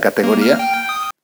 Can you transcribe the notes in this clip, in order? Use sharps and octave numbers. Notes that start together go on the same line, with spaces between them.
A#3
F6
G5
D#6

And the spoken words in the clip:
categoría?